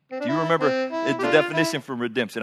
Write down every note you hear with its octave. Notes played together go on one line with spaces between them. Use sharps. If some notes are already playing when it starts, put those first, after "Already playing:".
C4
D4
E4
C4
E4
G4
A3 D4 F4
E4